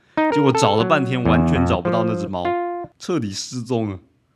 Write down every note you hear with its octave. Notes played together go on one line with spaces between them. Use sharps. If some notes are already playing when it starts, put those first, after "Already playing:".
D#4
A#4
A4
F#3
E2
F2
F3
F4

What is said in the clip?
结果找了半天，完全找不到那只猫，彻底失踪了。